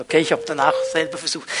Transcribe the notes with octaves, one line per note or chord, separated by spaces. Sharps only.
A#4
C5